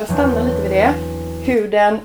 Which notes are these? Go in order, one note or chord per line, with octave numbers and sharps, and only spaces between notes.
E2 F#3 C4 D4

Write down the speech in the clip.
jag stannar lite vid det. Huden